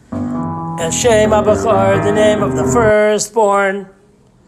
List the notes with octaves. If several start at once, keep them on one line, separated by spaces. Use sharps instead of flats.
G1
E3
E3
E1
E1
D#2
G2
A1
D#3
E2
C3
E1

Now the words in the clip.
Hashem Abachar, the name of the firstborn.